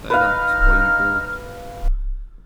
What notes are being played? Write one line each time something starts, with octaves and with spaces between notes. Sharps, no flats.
D#4 B4 F5 F6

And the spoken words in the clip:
täidan, kas kolm kuud.